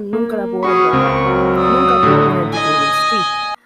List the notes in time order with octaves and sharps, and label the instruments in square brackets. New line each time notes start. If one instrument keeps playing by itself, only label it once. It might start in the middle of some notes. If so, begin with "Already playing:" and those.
[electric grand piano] A#3
[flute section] C#4 G#4 D#6 [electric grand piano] F#4 B5 [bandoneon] C#6
[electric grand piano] C#2 C4 [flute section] A#4
[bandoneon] F#3
[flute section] D5 D#6 E6
[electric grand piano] A2 D3
[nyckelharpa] D#5 G#5